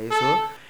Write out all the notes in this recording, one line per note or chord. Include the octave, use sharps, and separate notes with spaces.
A4